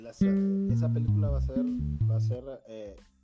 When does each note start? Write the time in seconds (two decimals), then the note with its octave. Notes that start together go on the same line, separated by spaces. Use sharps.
0.21 G3
0.69 A#2
1.08 G#2
1.28 C2
1.56 B3
1.79 D2
2.00 A2